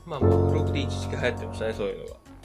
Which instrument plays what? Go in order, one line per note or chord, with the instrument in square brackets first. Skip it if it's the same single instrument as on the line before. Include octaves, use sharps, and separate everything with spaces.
[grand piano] F#1 F#2 F4 A4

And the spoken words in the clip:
まあまあ、ブログで一時期流行ってましたね、そういうのが。